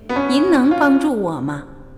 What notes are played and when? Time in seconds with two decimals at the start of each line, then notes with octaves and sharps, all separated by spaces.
0.09 B3
0.16 C#4
0.71 F4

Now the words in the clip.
您能帮助我吗？